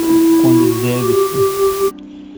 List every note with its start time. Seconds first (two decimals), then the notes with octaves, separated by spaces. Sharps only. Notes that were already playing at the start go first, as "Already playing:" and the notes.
Already playing: E4
0.58 F#4
0.98 G4